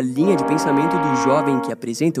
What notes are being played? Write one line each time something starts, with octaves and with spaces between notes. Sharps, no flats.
G2 D#3 A#3 C#4